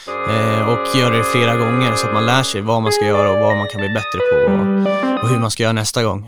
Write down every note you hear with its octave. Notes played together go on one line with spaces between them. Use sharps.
F#2 G#4 C5 D5
G#4
D5
A#6
A5
D#6
B4
G3
D5
C4
D#6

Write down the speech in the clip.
Eh, och göra det flera gånger så att man lär sig vad man ska göra och vad man kan bli bättre på och, och hur man ska göra nästa gång.